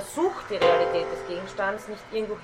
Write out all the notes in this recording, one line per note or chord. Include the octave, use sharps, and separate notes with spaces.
G4 A4 B4 C5 D#5 F5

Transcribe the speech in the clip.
sucht die Realität des Gegenstands nicht irgendwo